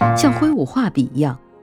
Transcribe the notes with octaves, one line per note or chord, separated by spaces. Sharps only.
A#2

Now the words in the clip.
像挥舞画笔一样，